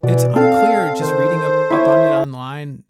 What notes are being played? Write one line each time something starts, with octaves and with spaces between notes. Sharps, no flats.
B2 E3 D5
C4 A4 F5
D#3 C5
E4 C#5 E5 D#6